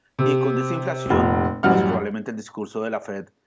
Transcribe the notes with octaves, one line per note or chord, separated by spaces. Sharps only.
C3
F1 A#2
A1 F#2 G3 F#5 F6